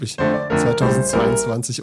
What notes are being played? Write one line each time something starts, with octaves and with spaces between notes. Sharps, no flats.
F2 D3 A3 C5
D5
F2 D3 A3 A#4
A#4
A#1 A2 G3 C5
C5
A#1 A2 G3 A#4
A#4